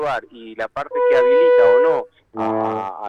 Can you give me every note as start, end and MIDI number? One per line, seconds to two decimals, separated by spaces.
0.94 2.00 71
2.36 2.76 45